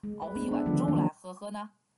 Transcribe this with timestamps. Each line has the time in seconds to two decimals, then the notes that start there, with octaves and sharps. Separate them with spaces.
0.03 G#3
0.22 B4
0.36 B3 C4 D4
0.51 D4 E5
0.66 D3 D#3 F3 G3 A3
0.88 D#3 F#3 A#3 C4 D4